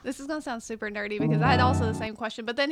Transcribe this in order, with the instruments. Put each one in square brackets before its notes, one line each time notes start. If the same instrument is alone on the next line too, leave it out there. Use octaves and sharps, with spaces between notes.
[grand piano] D#3 A3
[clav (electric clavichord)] F#2 A5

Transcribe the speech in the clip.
this is gonna sound super nerdy because I had also the same question, but then